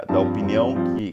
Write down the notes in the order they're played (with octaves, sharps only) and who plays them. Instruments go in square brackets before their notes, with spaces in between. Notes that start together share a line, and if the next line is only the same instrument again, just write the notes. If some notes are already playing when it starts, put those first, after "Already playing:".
[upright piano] G2 F3 C4 A5
G2 F3 C4
F3 C4